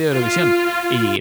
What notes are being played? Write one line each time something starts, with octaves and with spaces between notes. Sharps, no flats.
F4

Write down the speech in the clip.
de Eurovisión. Y